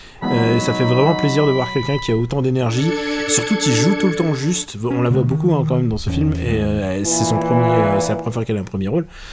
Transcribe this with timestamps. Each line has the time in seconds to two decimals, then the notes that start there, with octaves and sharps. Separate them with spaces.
0.22 E3 F#3 G#3 B3 D#4 B5
2.63 D4 A4 G#6 C#7
4.91 C#4
5.10 C#3 G#3
5.30 D#3
6.07 E2 C#4
6.46 D#2 G#3
7.04 A#2 E3